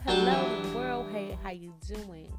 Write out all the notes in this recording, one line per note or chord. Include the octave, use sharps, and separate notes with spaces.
F#3 G3 D4 G4 A5 D6
G2 E3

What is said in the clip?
Hello, new world. Hey, how you doing?